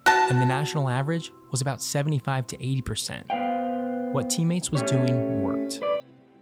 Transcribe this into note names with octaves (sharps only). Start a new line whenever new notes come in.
F#4 A5
B3 B4 C5 F5 G5
A3 C#4 G4 C#5
B4 D5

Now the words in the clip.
and the national average was about 75 to 80%. What Teammates was doing worked.